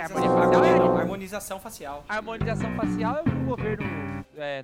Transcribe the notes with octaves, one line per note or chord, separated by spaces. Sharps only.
B1 F3 C4 F#4
G1
B1 A#2
A#1 F#3 D4
E2 C3 A3 C4
F1 B2
G2 C#3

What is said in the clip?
harmonia facial? Harmonia É, não, harmonização facial. Harmonização facial é o que o governo é,